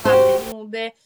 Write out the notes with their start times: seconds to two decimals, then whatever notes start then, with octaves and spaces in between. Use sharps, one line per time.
0.05 C5
0.09 F#4
0.13 G4